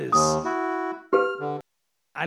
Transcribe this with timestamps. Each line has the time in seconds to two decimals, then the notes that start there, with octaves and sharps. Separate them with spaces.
0.12 D#2 D#6
0.45 E4 F#4
1.13 G4 B4 F6
1.40 D3